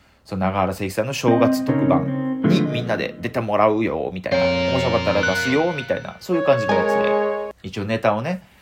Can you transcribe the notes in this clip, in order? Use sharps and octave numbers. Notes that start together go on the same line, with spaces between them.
C4 D#5
C#3 C4 C#4 D#4 A#4 C#5
C4
A2 D3 F3 G#3 A3 B3
D#5
F2 F4 A#4 C#5
F#6
C#5
G#3 A#4 G#5